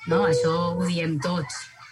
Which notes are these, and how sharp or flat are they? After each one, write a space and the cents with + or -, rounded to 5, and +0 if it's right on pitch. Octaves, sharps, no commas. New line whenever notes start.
B4 -20